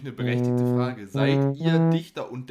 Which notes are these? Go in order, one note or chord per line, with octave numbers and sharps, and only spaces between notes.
B2
C#3
E3